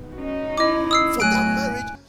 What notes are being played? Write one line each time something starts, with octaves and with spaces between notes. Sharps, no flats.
C#4 D#4
E4 D#5 D6
D#6 E6 C7
A2 F#3 G#5 F#6 D7